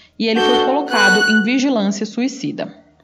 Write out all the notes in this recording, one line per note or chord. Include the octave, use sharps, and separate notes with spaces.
D4 F#4 A4 G6
B3 F#4 A4 F#6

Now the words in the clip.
e ele foi colocado em vigilância suicida.